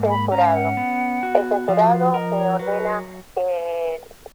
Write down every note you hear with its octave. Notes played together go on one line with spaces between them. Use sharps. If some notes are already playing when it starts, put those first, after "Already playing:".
Already playing: G#2 A#3
B5
C#4 A#5
F5
F#5
B3
F#4
F3 F5
F5
A#4 D#5
C#5
F#3 B4